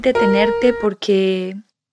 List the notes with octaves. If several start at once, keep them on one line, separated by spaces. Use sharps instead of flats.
A#4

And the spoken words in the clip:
de tenerte porque